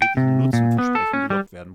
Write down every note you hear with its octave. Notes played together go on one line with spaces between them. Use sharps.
G5
C3
A#2
B3
A4
C#4
G3